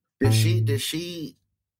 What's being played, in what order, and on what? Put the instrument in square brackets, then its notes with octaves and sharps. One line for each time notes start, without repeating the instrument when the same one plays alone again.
[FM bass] A2